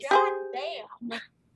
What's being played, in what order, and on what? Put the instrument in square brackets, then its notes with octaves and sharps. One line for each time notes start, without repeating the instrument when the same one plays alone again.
[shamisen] G4 G#4 C5